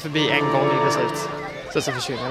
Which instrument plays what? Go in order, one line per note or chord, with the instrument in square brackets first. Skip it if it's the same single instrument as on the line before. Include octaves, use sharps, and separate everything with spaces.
[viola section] D3 F3 E4 D5 A#5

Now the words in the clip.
förbi en gång i princip. Sen så försvinner